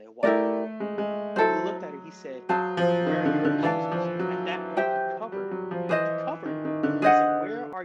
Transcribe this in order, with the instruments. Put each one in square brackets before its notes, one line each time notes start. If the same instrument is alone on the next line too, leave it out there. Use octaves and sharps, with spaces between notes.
[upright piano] A3 [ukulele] E4 G4 A#4 D5
[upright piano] G#3
G#3
[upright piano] F#3 [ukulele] E4 A4 C5
[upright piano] F#3 [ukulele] G#4 C5 F5 A5
[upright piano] F3
D#3
D3
D3
[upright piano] E3 [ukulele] A4 D5 F5 A5
[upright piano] F3
F#3
[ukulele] G4 C5 E5 G5
[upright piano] G3
F#3
F3
[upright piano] E3 [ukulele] G#4 C5 D#5
[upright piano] D#3
D#3
D3
[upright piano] D3 [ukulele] G#4 C5 D#5 F#5